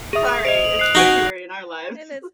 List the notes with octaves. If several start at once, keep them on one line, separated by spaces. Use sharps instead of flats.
G#4 E5 D#6 D#7
C5 D#5 D7 F7
F#7
F#6 C7 F7
D#4 F#4 G#5 A#6 C7 D7